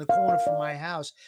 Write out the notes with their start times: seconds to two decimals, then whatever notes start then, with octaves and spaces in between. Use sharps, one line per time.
0.09 F5
0.28 F5
0.47 D5